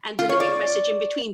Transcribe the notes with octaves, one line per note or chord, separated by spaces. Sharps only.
F4
C#5
D5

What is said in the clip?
and deliver your message in between.